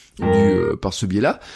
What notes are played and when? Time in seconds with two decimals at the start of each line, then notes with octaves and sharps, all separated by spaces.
0.21 F2 A#4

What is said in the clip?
du, euh, par ce biais-là.